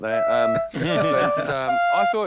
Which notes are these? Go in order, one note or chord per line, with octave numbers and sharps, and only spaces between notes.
E5
D5
F5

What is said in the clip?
there. Um, but um, i thought